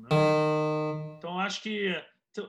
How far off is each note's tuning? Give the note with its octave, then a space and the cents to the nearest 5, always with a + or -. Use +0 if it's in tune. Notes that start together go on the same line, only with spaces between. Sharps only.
D#3 -25